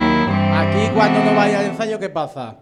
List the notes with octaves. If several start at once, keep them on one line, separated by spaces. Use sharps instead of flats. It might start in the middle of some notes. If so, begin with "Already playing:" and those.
Already playing: D#2 D#3 F#3 E4
G2 E3 G3 C4
C3 E3 B3 F#4 A4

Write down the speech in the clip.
Aquí, cuando no vayas de ensayo, ¿qué pasa?